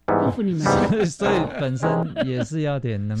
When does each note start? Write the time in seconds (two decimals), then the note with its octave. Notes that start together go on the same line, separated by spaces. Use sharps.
0.08 G#2 E3 G3 B3
0.66 G#2 E3 G3 B3
1.25 C2 C3 D#3 G#3 C#4
1.83 C3 D#3 G#3 C#4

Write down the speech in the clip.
祝福你们，所以所以本身也是要点能力。